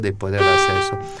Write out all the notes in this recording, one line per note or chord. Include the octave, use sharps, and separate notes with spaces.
G4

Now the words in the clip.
de poder hacer eso.